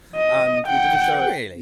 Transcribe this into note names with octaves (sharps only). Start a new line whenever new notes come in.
D#5
F#5 G5